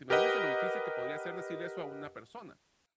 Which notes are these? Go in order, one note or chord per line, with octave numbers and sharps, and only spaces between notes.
G4 A#4 B4 D#5 F#5